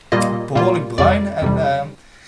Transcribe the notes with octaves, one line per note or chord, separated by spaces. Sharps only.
A#2 G3 A#3 F4 D#5
A#2 G3 A#3 F4
F2 C3 G3 D5
F2 C3 G3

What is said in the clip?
Behoorlijk bruin en eh,